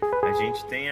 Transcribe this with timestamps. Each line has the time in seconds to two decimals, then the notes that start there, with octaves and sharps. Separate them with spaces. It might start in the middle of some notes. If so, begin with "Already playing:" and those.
0.02 G#4
0.13 B4
0.23 G#4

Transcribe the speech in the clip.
A gente tem